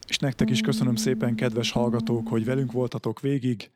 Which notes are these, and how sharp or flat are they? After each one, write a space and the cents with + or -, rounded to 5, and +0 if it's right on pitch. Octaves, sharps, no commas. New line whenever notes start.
A3 -10
A3 +40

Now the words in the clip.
És nektek is köszönöm szépen, kedves hallgatók, hallgatók, hogy velünk voltatok végig.